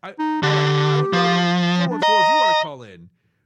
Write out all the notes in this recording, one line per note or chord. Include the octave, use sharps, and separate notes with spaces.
D#4
D3 G4
F3
D4
D#5 A#5